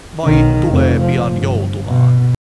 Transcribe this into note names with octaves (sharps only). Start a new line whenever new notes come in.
B1 D#3
F1 F2
F3
G1
B2